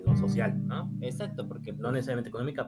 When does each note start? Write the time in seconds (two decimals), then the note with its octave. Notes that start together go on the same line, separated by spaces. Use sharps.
0.07 A#2 D3 F#3 G3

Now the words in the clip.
lo social, ¿no? Exacto, porque... No necesariamente económica,